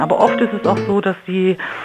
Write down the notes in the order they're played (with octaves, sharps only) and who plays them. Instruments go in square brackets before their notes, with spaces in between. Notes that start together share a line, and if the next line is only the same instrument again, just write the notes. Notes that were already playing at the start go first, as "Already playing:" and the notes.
Already playing: [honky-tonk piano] A#3 [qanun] F5
[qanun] C5
[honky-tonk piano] A#3 [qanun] C#5
[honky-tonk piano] A2 [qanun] A4
[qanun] A4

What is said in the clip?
Aber oft ist es auch so, dass die